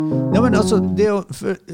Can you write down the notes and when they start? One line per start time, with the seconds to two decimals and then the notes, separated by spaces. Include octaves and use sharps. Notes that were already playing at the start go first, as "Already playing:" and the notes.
Already playing: D#3
0.11 C3
0.32 F#2
0.53 F#3
0.75 F#2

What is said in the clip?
Ja, men, altså, det jo, for,